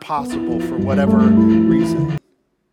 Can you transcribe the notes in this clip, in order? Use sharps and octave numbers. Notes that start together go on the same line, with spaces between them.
B3
E4
F3
F4
G2
G2
A3
A3
E4
F3
E3
E4
D3